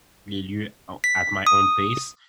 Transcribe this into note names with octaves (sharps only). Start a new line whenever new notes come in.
B6
D#6